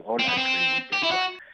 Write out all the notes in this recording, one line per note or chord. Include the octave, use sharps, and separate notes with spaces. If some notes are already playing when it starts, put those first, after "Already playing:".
C4
B3
C4
G4
E4
F#4